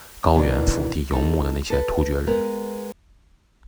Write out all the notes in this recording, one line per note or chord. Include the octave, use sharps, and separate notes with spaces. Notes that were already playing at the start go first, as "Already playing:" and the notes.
B2 D#3 E3 D4
D#4 A4
A4 B4
G#3 B3 A#4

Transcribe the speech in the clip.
高原腹地游牧的那些突厥人。